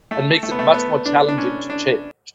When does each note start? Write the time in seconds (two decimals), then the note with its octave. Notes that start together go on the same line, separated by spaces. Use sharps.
0.11 A3
0.43 A3
0.51 B3
0.59 A3
0.74 B3
1.06 D4
1.28 D4
1.38 C#4
1.70 D4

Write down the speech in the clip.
and makes it much more challenging to change.